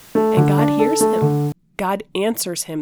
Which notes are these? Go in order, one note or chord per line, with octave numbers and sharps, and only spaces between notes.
A3
D3
D4
A4
A3
D3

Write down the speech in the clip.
and God hears him. God answers him.